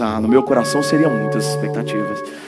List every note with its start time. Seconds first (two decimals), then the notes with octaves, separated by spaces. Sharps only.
0.03 F#2
0.28 G#4
0.47 D3 C#5
1.84 C#5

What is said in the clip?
Ah, no meu coração seriam muitas expectativas.